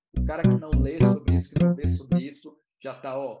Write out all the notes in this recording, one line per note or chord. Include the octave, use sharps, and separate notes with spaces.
B1
B2 G3
B1
B2 G3
F2
D3
F3
F2
F3